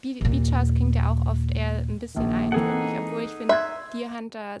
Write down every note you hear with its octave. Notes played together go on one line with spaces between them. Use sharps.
D#2 A#2
A#1 D#3
E3 A#3 C4 D#4 G#4 A4 F#5
E5 C6 F#6 G#6